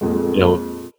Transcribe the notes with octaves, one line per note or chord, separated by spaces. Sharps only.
F2 A#2 G#3